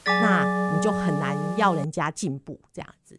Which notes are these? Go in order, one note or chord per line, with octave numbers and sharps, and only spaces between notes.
F#3 G#4 D5 G#5 D6 A6